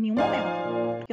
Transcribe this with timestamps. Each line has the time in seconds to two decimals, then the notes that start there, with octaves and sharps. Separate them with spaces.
0.17 F3 D#4 D5 F5 G#5
0.65 A#2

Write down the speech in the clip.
nenhum momento. Porque